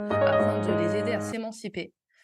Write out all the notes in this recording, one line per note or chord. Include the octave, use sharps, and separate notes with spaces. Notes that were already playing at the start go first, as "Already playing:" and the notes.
Already playing: G#3
G#2 D#5
C#5
D#5
G#2
G#3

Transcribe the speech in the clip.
afin de les aider à s'émanciper,